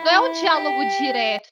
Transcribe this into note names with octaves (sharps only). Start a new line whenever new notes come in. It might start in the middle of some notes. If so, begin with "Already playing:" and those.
Already playing: E4
G4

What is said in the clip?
não é um diálogo direto.